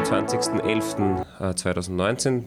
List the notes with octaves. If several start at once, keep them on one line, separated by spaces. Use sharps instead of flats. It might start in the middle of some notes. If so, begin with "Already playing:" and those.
Already playing: A2 E3 C#4 A4
E4
B3
E4
E4
F#4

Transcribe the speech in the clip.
20.11.2019.